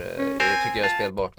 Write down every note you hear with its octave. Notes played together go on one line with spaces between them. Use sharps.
C#4
C4 A#4 C5 G#5
F4 A5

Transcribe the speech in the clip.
uh, är, tycker jag är spelbart